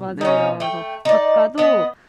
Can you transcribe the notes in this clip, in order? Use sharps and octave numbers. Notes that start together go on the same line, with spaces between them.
C#4 D#4
A3 G5
D#4 D5
B3 D#5